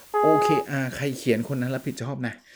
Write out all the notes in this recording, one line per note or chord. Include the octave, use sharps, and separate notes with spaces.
G#4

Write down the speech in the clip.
OKR ใครเขียนคนนั้นรับผิดชอบนะ